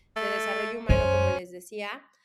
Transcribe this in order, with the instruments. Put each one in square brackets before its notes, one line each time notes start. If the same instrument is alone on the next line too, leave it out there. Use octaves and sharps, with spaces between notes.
[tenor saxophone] A3
[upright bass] F#2 [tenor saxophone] C#4 [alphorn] C5